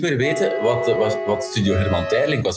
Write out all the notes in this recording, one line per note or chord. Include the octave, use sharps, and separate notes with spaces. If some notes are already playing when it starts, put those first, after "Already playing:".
F#4 G#4 E5
C#5 D#5 E5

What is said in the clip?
meer weten wat, wat, wat Studio Herman Teirling was.